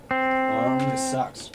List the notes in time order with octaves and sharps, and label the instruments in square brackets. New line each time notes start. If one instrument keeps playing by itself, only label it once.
[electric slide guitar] C4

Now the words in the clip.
Um, It sucks.